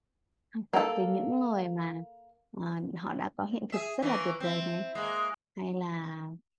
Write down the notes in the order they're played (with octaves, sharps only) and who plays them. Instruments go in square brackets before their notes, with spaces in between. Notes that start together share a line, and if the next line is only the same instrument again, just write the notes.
[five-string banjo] A#3 A4
[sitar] G#4 E5
E3 A#3 C#4
C4 E4
G#3 A#3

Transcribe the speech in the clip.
Học tập từ những người mà uh, họ đã có hiện thực rất là tuyệt vời này hay là